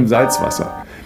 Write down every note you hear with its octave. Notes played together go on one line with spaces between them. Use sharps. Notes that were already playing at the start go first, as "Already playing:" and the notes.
B3 D4 G5 A#5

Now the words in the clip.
im Salzwasser.